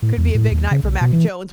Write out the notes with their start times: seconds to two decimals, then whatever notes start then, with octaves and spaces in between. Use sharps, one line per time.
0.02 A2
0.17 E2
0.35 A2
0.51 D#2
0.71 C#3
0.83 B1
1.01 B2
1.13 E3